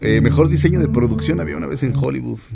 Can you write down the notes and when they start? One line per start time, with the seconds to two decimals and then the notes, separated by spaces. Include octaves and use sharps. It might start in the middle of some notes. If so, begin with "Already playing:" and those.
Already playing: E2 D3 C#4
0.76 A3
0.94 B3
1.07 B3
1.12 A3
1.86 C#3